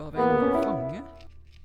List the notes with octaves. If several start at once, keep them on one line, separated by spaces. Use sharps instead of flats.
A#3 B3
A#3
C#4
E4